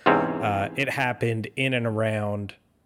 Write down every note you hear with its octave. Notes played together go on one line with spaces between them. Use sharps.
E2 G#2 C3 C4 C#4